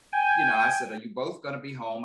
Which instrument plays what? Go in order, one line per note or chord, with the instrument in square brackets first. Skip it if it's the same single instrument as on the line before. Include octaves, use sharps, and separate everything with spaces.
[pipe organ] G5 G#5